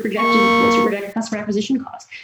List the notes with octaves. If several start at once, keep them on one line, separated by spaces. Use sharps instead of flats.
A#3 C#6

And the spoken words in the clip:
projected what's your projected customer acquisition cost?